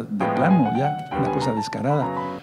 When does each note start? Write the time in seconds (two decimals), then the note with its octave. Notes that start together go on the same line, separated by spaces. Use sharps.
0.20 A2 F3 G#3 B3 G5
0.36 G5
0.50 G#5
0.65 F#5
0.75 G5
0.84 F#5
1.11 D#2 D3 G3 B3 G5
1.26 G#5
1.42 A#5
1.57 A5
1.90 B5
2.02 F#2 C#3 F#3 B3 A#5
2.17 B5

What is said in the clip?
de plano, ya una cosa descarada.